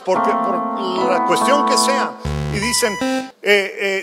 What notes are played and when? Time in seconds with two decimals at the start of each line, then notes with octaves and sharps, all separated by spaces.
0.14 A3 A#3 C4
0.98 B3 E4
1.41 A3
2.25 D2
2.62 B5
3.01 C4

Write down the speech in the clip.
porque, por la cuestión que sea. Y dicen, eh,